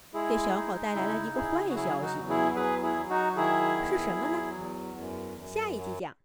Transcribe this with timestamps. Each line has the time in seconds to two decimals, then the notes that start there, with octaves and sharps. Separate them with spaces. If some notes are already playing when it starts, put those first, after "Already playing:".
0.14 G#3 E4 G#4
0.54 D#4
0.95 C#3 E4
1.34 C#3 E4 G#4
1.70 F#4
1.75 F#3 E4 G#4
2.02 D#4 F#4
2.15 E2
2.29 E4 G#4
2.56 F#3 G#4 B4
2.82 E4 G#4
2.96 F#3
3.10 D#4 F#4
3.36 D#3 E4 G#4
3.77 E2
4.17 F#3
4.58 E2
4.98 F#2
5.38 F#2
5.79 F#3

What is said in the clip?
给小考带来了一个坏消息。是什么呢？下一集讲。